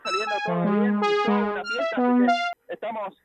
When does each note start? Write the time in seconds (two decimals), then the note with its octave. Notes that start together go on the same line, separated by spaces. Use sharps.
0.05 E6
0.27 G#5
0.47 F3
0.64 G#3
1.02 G#4
1.28 G#3
1.64 F6
1.79 E5
1.97 B3
2.27 F5